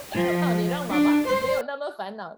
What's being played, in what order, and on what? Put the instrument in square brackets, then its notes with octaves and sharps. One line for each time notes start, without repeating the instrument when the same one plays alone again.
[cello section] F3
D4
C5